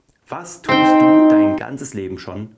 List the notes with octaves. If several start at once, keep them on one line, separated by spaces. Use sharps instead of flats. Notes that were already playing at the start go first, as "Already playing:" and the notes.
C4 D#4 G5